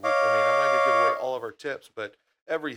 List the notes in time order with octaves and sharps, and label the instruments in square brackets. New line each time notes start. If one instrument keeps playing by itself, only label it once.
[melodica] C#5 D#5 F5 D6